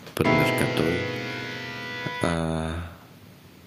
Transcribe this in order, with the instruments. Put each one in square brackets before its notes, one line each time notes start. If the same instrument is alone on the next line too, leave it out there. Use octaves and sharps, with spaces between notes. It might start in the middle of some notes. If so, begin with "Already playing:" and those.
[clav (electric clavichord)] G#2 B2 C4 [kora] D#3 A3 E4 [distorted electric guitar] B4 F5